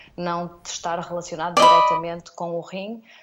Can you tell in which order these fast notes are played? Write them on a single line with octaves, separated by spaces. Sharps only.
D5 D#5 B5